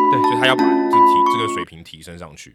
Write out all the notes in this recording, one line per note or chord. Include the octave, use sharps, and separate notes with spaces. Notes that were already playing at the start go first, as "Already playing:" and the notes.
Already playing: A3 D4 F#4 B5
A5
A3 C#4 F4 A5
B5
C#6